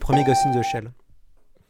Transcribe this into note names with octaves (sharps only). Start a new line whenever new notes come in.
G5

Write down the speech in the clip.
premier Ghost in the Shell.